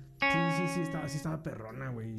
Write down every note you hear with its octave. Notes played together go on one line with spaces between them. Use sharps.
C#4